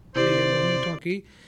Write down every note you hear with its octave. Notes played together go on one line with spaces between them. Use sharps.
C3 E4 G4 C5 D5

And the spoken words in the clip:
viviendo juntos aquí.